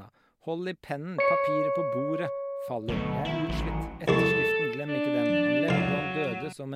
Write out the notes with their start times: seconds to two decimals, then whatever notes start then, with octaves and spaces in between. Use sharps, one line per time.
1.19 C#5 C#7
2.88 G1 B2 F#3 A3
3.25 D#3 E4
3.49 A1 D#3 E3 F#3
4.08 C2 G#3 A4 C#6
4.88 D4
5.69 C#2 F#3 F5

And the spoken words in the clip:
da. Hold i pennen, papiret på bordet. Faller. Jeg er utslitt. Etterskriften, glem ikke den. Han levde og han døde som